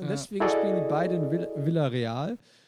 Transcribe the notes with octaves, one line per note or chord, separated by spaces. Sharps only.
E4 F#4 G#4 A4 D5 D#5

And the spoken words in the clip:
Und Ja. deswegen spielen die beiden in Vill Villarreal.